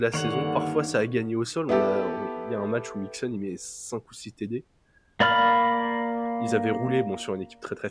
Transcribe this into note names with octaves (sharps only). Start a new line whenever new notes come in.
G2 D3 D#3 A#3 C#5 F#5
B3 E4 G4 A4
A#3 D5 B5 F6